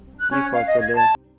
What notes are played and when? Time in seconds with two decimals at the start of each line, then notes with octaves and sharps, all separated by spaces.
0.19 F#6
0.32 C#4
0.54 F5
0.67 D#5
0.80 G#6
0.97 A5